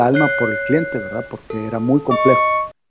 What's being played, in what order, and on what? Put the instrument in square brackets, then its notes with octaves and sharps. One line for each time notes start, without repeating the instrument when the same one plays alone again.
[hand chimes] C#5 F#6 C7
A4
[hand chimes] D#5 [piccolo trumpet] C#6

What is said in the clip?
alma por el cliente, ¿verdad? Porque era muy complejo.